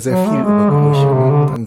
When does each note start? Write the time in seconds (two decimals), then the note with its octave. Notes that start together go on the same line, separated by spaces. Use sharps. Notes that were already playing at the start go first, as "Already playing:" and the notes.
0.09 F#3
0.27 A3
0.44 G#3
0.70 D3
0.96 C#3
1.13 C3
1.31 D3